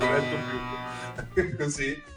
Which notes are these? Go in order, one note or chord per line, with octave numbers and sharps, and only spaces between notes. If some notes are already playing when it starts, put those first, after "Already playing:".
B2 D#5 B5 B6